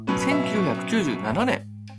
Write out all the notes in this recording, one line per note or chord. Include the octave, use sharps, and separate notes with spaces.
B2 F#3 C#4 B4
B4
E5
E5
C#6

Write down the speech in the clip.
1997年